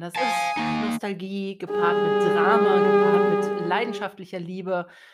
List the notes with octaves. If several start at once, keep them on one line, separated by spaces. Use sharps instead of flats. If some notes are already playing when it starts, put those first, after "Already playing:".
F5 G#5 A5 D#6
A#3 D#4
G3 G#4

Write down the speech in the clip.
Das ist Nostalgie gepaart mit Drama, gepaart mit leidenschaftlicher Liebe